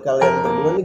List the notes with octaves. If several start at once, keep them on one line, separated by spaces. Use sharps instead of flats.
F2 A#4
A#3